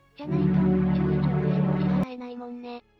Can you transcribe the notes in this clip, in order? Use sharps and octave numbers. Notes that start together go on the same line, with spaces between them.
D#2 D3 F#3